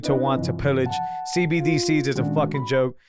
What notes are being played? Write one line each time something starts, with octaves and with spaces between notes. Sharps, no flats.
C4 D4 E4 B4 D#5
G2 C3 E3 F3
F#5 A5
F4
A#2 D#3 G#3 C#4 D4 F#4
B5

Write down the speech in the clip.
to want to pillage. CBDCs is a fucking joke.